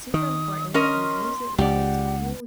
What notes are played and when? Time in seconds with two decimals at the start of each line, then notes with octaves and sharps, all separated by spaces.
0.14 D#3 D#6
0.74 C#4 A#4 D#5 C6
1.58 C#2 G4 D5 F#5